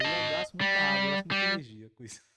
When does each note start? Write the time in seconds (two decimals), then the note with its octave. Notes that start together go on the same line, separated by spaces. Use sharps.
0.01 D#5 A5
0.61 G3
1.31 G3